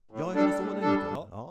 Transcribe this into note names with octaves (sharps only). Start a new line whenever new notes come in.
A2
G3 D4 A4
A2
G3 D4 A4